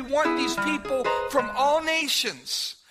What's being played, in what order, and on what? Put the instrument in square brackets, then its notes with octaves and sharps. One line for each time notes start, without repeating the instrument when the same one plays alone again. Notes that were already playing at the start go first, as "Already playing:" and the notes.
[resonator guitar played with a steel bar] B3 E4 G#4 F#5
G3
G#4
G#4 B4 C5 D#5 A#5
G#3